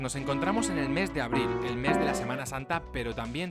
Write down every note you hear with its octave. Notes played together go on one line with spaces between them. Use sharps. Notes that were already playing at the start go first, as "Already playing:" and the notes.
C#4 E4
A#2 F#4
G3 A3 C4 F4 F#4 D5